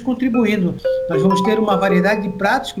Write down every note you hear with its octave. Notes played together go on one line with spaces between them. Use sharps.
A#4
C5
G4
B5
G5
B4
G#4
A5
F5